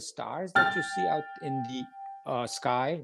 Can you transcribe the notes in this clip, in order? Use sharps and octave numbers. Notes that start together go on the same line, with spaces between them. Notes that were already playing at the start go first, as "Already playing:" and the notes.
G5 F6 A6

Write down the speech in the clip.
stars that you see out in the uh, sky,